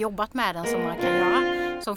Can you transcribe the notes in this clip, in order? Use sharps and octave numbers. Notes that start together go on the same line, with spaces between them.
G#3 A#3 B3
D3 C4 F4